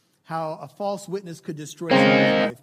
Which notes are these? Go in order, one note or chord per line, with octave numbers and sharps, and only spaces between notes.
C#3 G#3 A#3 C4 D#4